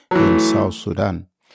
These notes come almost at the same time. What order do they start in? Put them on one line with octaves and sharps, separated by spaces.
F#3 E3 A3